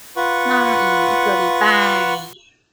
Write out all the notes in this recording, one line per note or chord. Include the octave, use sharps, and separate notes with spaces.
F4 B4 F#5 C#6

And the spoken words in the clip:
那以一个礼拜